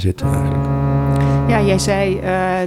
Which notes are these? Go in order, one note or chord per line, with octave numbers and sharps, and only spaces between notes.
D2 C#3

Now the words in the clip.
zitten eigenlijk. Ja, jij zei uh,